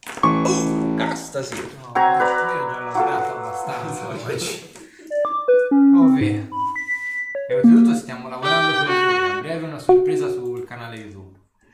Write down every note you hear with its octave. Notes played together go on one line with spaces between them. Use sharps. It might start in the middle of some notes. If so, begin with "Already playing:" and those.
A1 E3 C#6
F#3 C4 G#5 A#5
B4 D5 A#5
F#3 F4 A4
D5
D6
B4
C#4
C4
G#2
B5
B6
C#5
B4
A#3
G4 G5
F#4
F#4